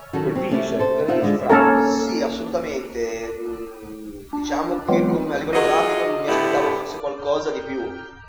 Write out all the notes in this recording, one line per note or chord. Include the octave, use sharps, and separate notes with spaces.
D#3 F#3 C#4 F#4 A4
F#3 C4
C3 A3 C#4
A4 C5
D#4 F4 C5 E5 F#5
D3 G#3 F4
A#3 C#4 A4 A#4
D4
E3 F#3 G#3 B3 C4 F4
F#3 F4 F#4 G#4 D#5
A2 D3 A3 B3 E4 G4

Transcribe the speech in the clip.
colpisce, cosa ne dici Fra? Sì, assolutamente, mm, diciamo che come a livello grafico mi aspettavo forse qualcosa di più